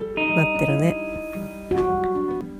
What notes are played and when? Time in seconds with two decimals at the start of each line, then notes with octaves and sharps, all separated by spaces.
0.17 D#4
1.71 F#4